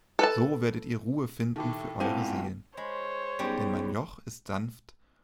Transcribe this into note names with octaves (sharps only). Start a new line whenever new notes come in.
A4 B4 A5
A2 D#3 G4 A4
G#2 B3 C4 E4 G4 A4 F5 D#7
G#3 C5 C#5 B5
F#2 G3 B3 D#4 G4 G#4